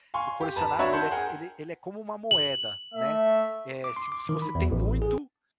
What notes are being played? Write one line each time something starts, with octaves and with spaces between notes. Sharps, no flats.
F5 G#5 C6 C#6
G4
B4 A5 A#5
D4 F#4 C#5 E5 F#5 B5
F#5 A5 C6 G6 G#6
G#4 A#4 F#5 G5
F#7
A3 E5
D6
C6
D6
D#3
B5
E2
A1
G#4